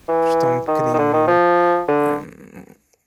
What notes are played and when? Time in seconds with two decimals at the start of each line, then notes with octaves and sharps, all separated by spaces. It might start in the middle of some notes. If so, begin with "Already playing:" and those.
0.08 E3
0.68 D#3
0.94 D#3
0.99 D3
1.13 D#3
1.27 F3
1.88 D3